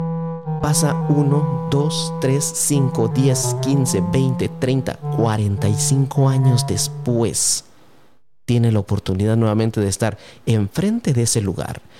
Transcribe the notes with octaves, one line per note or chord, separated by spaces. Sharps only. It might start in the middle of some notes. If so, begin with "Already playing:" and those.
Already playing: E3
D#3
D#3
E3
E3
D#3
E3
E3
E3
D3
C3
B2
C3
E3
F3
E3
D3
D3
C#3
C#3
D3